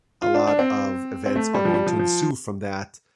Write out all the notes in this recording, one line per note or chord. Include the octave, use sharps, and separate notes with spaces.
F4
D4
D4
C4
C4
A3
G3
F3
G3
F3
F3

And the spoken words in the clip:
a lot of events are going to ensue from that